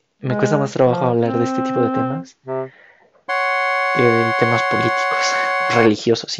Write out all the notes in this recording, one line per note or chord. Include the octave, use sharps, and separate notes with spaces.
G#3
F3
C4
C3
C#5 F#5 C6